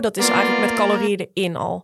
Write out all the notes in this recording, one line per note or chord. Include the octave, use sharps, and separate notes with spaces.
A#3 B3 F4 D5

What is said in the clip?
Dat is eigenlijk met calorieën erin al.